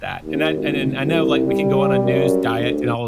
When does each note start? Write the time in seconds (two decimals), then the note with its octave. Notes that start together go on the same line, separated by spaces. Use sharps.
0.24 D#2
0.56 G#1
1.04 C2
1.47 G3
2.03 F#2
2.58 D2